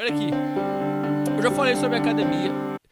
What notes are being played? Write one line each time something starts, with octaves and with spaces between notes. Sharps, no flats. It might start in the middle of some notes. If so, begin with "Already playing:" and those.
D3
C4
G3
D3
D3
C4
G3
D3
D3
C4
G3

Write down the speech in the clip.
Olha aqui. Eu já falei sobre academia.